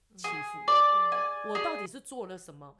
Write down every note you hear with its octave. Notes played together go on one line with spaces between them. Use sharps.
G#4
D5
G#5
G#4